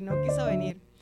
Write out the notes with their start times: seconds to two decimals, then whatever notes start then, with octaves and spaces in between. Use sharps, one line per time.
0.10 D2 C5
0.28 D5
0.46 D3 F#3 E5